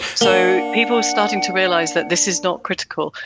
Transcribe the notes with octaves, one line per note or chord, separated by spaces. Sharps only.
A#3 D4 A#4 D5 F#5 A5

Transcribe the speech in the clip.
So people are starting to realize that this is not critical.